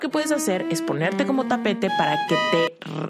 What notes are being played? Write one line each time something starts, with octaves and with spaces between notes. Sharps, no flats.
D#4
E4
G3
A#3
G#5
D#5 B5